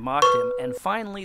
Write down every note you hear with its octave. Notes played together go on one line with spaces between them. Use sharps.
B4 C#6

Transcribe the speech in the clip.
mocked him, and finally